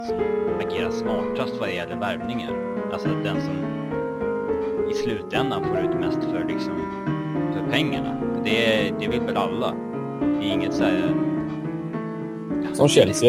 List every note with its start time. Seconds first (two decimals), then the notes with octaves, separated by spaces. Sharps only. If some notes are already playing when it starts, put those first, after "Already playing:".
Already playing: A#3
0.08 A4
0.19 G3 G#4
0.47 F3 A4
0.76 A#2 A#4
1.05 G#3 B4
1.34 B2
1.62 F3
1.92 A#2
2.20 A#3
2.48 G3 B4
2.76 G#3
3.05 D#3
3.34 C#4
3.62 A3
3.91 C4 A#4
4.20 G#3 A#4
4.48 C#4 A4
4.77 G#3 G#4
5.07 F#3
5.34 D#3 G4
5.63 E3 F#4
5.75 E4
5.82 F4
5.92 C3
6.02 D#4
6.20 A#3
6.49 G3
6.77 G3
7.06 D#3
7.35 F3 D4
7.64 C#3 C#4
7.92 A#3 C4
8.21 F3 A#3
8.49 G#3 A3
8.78 D#3 A3
9.07 A#3 B3
9.35 G#3 A#3
9.64 F3
9.93 C#3
10.21 F3 D4
10.50 C#3 E4
10.74 D4
10.79 F#3 D#4
11.07 D#3
11.36 A3
11.64 E3
11.93 A3
12.21 E3
12.50 F#3 D4
12.79 D#3 E4
13.08 D#4